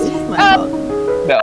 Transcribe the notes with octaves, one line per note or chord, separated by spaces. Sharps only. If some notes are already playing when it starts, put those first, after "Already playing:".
Already playing: D#2 D#4 F#4
D#4
D#4
C#4
D#4
G#4
B4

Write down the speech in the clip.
apologies. My Um, apologies. No.